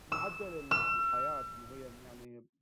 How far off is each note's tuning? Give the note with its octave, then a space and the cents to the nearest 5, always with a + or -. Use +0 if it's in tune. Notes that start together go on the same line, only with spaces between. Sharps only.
E6 -5
E6 +40